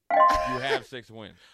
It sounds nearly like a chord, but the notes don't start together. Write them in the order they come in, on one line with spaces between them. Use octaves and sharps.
F5 G5 D#5 C6